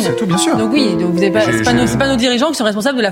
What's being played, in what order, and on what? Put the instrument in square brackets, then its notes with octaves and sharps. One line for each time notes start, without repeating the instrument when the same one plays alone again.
[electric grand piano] F4 A#4 B4
[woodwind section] E4 [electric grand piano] F#5 G#5 D6
[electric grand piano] A3 G#4 C5
C5
E6
C2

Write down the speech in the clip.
c'est tout, bien sûr. Donc oui, donc vous avez pas, pas, nos, pas dirigeants qui sont responsables de la